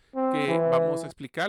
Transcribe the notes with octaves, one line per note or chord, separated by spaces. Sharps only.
C4
E3